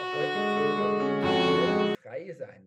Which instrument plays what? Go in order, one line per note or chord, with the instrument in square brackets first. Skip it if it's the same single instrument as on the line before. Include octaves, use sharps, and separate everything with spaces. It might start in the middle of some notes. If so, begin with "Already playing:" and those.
Already playing: [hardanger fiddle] F#4
[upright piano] D3
G#3
D3
G#3
C#4
[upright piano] F2 [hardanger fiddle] F#4
[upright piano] D3
G#3